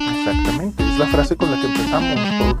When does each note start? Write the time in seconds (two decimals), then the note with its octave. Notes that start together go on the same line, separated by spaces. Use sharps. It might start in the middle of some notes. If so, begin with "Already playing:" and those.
Already playing: D4
0.80 C#4
1.41 C#4
1.87 D4
1.95 C#4
2.01 C4
2.16 G#3
2.25 G3
2.31 G#3